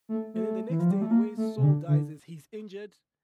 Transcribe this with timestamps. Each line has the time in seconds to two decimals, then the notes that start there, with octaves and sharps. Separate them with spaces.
0.09 A3
0.34 A3
0.69 E3
0.80 F3
0.91 G3
1.02 A3
1.11 A#3
1.37 A3
1.57 C3
1.63 D3
1.87 D3